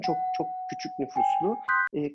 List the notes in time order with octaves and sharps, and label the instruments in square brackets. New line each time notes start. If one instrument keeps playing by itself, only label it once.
[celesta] F#5
G5 G#5
C6 D#6 F#6 G6 B6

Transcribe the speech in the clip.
çok çok küçük nüfuslu, e,